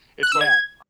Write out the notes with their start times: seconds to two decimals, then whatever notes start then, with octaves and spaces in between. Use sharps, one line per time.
0.23 F#6
0.32 E6
0.41 G#6